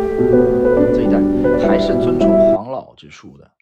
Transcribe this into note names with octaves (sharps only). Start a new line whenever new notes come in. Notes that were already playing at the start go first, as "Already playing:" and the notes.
Already playing: A3 G4
B2
B3 B4
A3
B4
B2 D4 D5
G3
B2
B4
D5
G3 E4 E5
B2
G3 E4 E5